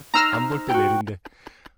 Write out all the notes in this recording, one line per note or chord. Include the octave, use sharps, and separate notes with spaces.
D#4 C5 A#5 E6 F6
F#4 G5